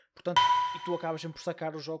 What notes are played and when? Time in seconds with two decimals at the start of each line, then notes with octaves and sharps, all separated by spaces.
0.36 B5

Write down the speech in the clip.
Portanto, e tu acabas sempre por sacar o jogo.